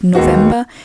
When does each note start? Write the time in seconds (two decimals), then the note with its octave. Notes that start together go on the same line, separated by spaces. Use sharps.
0.15 D#2 D#3 G#3 B3 F#4